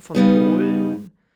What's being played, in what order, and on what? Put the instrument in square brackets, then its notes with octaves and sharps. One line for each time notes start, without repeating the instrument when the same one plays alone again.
[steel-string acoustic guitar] C#3 G3 B3 D#4